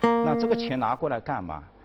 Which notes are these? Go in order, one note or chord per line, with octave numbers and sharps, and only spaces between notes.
A#3